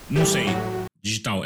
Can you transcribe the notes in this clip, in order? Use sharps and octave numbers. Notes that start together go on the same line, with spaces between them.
A2 E3 G3 G4
A2 F#3 F#4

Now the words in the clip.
Não sei. Digital.